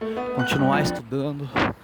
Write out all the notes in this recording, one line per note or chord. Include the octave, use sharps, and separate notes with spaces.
A3
B3
F#6
G2
F2
D4